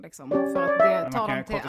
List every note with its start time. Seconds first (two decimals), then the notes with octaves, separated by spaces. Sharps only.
0.31 C#4 G4 C#5 D5
0.56 C#5
0.67 D5
0.80 E5